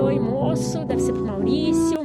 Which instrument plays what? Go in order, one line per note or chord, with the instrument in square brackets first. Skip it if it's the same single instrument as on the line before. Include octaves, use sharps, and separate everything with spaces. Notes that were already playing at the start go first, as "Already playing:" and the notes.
Already playing: [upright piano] C#2 B2 G3 B3 [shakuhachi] G4
[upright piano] C#2 B2 G3 B3
[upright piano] E2 C#3 G3 [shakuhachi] F#4
[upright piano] E2 C#3 G3 [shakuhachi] F#4
[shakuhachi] E4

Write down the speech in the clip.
Oi, moço. Deve ser pro Maurício.